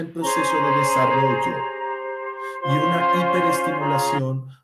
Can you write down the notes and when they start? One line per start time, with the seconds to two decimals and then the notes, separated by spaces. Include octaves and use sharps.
0.22 C#4 G#4 C5 A#5
0.35 G#5
0.49 A#5
1.41 G4 C5
2.61 C#4 F4 C5 C6
3.80 C#4 F4 G#4 A#5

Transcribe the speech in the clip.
en proceso de desarrollo y una hiperestimulación